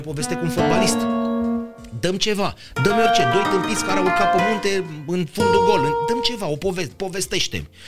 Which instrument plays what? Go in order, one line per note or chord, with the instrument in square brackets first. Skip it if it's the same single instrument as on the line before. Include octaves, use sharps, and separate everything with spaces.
[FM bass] B3
[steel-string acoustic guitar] D3 A3 [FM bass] A#3
[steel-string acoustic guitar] C#5
[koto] A#4
A#3
G5
G4
G3
D#4
D#5
A#4
D4
F4
C5
B4
[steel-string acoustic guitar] A#4